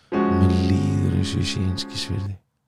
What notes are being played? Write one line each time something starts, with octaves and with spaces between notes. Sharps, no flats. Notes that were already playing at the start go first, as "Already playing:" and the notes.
F3 G#3 C#4 F#4